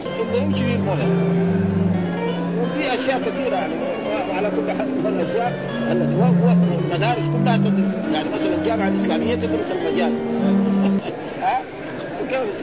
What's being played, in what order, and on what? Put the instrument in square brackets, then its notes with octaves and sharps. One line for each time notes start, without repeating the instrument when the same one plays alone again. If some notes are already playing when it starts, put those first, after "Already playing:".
[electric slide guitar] F#3 C5
C5
G2
D3 C5
D3
A4
F3 G4
F3
G2
F3
C#4 F#4
G#4
F3 A#4
B4
C#4
C#4 C5
C4 B4
C5
F#3
D5
C4 C#5
A3 D5
A3 C#5
C#5
D4 C5
C#5
F#3
D4
C4
F#3
F#3 C5
C#3 D5
A#3 C#5
D3
F3
F3
D3 G#4
F#4
D3
F4
D3 E4
G3
F#3
A3
C#4 D#4
D#4
C#4
D#4
F#2
G3
A#3
F#2
C#4 D#4
F4
C#4 F#4
G#4
G4
A#3
A#3
G3
G3